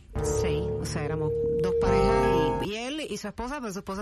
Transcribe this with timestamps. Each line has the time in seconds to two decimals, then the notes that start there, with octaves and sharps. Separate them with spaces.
0.15 D2 A2 D#3 A4
1.02 A#4
1.84 G1 C3 G3 C4
2.23 G#5